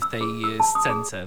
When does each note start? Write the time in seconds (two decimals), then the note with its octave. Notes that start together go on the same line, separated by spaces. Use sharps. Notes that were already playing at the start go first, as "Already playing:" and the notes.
0.02 E6
0.21 G#4
0.44 E6
0.60 A5
0.75 D#6
0.89 G#4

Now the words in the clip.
w tej scence.